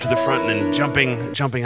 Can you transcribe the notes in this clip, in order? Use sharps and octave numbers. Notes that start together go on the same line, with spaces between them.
E3 B3 E4 B4
C#5
A#4
B4
A#4
D4